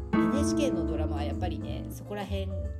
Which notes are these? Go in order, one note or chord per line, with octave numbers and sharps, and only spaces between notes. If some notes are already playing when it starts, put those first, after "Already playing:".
A3 D#4 E4